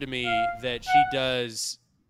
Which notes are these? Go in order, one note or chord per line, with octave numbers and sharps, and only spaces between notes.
F5
F#5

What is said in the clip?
to me that she does